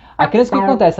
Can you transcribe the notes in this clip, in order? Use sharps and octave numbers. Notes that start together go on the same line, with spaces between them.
D4
G3